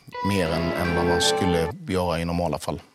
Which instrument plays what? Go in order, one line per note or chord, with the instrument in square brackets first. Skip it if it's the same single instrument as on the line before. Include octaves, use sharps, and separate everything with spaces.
[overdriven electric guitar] B4
[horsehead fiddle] G#3 [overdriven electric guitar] C#4 F4 [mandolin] E5
[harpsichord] F2 G#2 B2 [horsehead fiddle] A4 [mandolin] G5
[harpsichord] C4 [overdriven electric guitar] D5